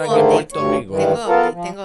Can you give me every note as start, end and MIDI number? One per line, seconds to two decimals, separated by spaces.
0.07 0.37 44
0.07 0.37 50
0.07 0.37 51
0.07 0.37 57
0.07 0.37 58
0.53 0.77 38
0.53 0.77 43
0.53 0.77 73
0.90 1.13 43
0.90 1.13 51
0.90 1.13 52
1.27 1.48 59
1.27 1.48 65
1.27 1.48 69
1.27 1.48 70
1.52 1.70 53